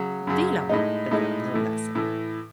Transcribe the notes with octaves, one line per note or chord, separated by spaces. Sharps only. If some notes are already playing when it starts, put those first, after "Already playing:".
Already playing: C#3 F#3
F#2 C#3 F#3
A2 G#3 D#4
A2 G#3 D#4
A2 E3 A3
A2 E3 A3